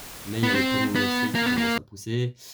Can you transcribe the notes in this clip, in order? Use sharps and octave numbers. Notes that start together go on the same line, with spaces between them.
B3
C4
B3
A#3
B3
A#3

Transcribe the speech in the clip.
Mais il y a les premiers 9C qui commencent à pousser.